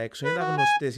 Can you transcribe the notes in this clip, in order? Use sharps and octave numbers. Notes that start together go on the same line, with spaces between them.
B4
F#4
G#5